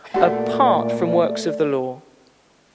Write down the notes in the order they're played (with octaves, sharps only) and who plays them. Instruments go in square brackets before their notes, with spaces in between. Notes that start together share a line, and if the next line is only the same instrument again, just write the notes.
[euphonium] A#2 [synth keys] A3 [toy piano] F#4 F#5 [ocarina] D5